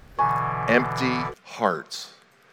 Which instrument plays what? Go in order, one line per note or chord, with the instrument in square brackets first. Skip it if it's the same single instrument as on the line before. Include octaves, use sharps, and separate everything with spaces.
[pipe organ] B2 D3 E3 [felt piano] G#5 [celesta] C#6